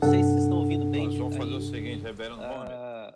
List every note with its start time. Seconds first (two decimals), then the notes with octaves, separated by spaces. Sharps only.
0.02 G2 C3 D4 A4 F#5